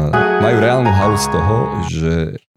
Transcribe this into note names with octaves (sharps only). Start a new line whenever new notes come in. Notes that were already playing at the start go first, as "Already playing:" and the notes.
F#3 A3 F#4 G#4 F#5 G#5
G#5 A#5
C#2 C#6